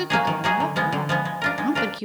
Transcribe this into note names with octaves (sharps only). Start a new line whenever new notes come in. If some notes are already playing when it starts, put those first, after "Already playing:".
Already playing: D#3
F#3 A#3 D#4 G#4
D#3
F#3 A#3 D#4 G#4
D3
F3 G#3 B3
D3
F3 G#3 B3
G#3
D4 F4 A#4
G#3
D4 F4 A#4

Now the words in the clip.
e tutela nell'altra no. Ma non perché